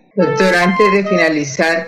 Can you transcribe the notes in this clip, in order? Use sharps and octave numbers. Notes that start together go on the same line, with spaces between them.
A4
C6
D#5